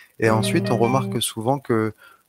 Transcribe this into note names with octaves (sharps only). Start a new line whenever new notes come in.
A#2 G3 A#3
D#5
D#5
G5